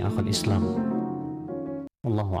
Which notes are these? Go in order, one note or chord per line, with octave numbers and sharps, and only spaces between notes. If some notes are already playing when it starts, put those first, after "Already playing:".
F2 D#3 A3
F2 D#3 A3
A3
F#2 C#3 F3 F#3 A#3
A3 C4
F#2 C#3 F3 D#4 F#4
F2 D#3
F2 D#3 C#4 F4
C#4